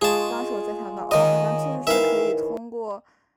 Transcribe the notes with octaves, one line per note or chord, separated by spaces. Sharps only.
G#3 F4 G#4 A5 C#6
D#3 C#5 D#5
D#3 E3 E5 F5